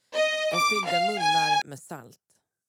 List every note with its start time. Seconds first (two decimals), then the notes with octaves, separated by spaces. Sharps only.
0.15 D#5
0.56 D6
0.87 F5
1.21 G#5